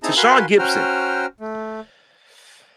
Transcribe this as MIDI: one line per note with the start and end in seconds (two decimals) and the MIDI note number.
0.03 0.14 60
0.03 0.14 63
0.03 0.14 64
0.03 0.14 68
0.03 0.14 81
0.03 0.14 82
0.17 0.46 66
0.17 0.46 70
0.17 0.46 71
0.17 0.46 77
0.17 0.46 80
0.17 0.46 84
0.59 1.26 61
0.59 1.26 66
0.59 1.26 72
0.59 1.26 79
0.59 1.26 82
0.59 1.26 89
1.40 1.80 57